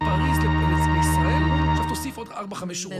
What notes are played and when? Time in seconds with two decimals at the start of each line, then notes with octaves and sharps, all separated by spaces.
0.01 D#2 A#5